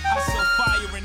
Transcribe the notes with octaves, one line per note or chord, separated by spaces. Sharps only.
G5
C#5
A#5
F6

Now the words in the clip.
I sell fire in